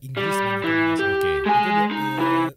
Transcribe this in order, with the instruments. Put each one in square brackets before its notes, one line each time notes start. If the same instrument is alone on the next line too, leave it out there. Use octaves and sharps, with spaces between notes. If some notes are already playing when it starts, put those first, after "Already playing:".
[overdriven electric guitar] G3
E3
G4
G#3 G#5
D#4
E3 E4